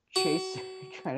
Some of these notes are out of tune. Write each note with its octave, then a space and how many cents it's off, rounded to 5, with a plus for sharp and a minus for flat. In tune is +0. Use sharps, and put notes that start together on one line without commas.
F#4 +30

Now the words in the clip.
Chase kind